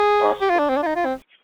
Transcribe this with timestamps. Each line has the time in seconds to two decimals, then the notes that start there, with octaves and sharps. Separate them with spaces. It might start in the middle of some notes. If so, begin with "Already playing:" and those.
Already playing: G#4
0.41 G4
0.50 F4
0.59 D4
0.69 C4
0.77 D4
0.82 F4
0.86 D#4
0.96 F4
1.05 C4